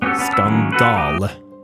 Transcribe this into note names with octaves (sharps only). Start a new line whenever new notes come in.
B3 C#4 F#4 G4 A4
B3 C#4 A5
B3 E6
D#3 F#3 G#3 A#3 C#4
F#4 A4 B4
A3 G4 D#5 D6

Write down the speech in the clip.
Skandale.